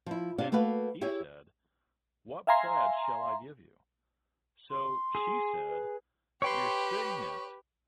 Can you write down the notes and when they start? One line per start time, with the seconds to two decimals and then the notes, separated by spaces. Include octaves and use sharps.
0.06 F3 E4
0.38 C3 D4 D5 F5
0.52 A3 A#3 F#4 B4 F5
1.01 E4 G4 G#4 C#5 E5
2.47 E5 F5 G#5 A#5 C6
4.70 C6
5.15 G#4
5.68 B4
6.42 G4 B4 C#5 G5 C6